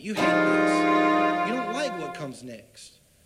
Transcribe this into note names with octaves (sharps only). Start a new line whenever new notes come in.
G2 F3 G3 G#3 D#4 F4